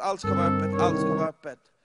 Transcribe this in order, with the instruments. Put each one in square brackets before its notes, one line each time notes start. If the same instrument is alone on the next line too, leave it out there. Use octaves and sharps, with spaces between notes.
[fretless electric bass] G2 [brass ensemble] D3 D#3 C4 [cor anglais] A4 [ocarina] A#4
[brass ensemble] C2 D3 D#3 [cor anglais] C#5